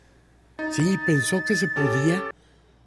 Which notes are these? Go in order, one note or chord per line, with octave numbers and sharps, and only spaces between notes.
D#4 A6
C#4 G4 A4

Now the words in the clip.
Sí, pensó que se podía